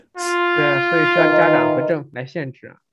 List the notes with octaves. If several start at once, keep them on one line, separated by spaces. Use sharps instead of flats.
F4
D#3 E3 D#4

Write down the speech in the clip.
对啊，所以需要家长和政府来限制。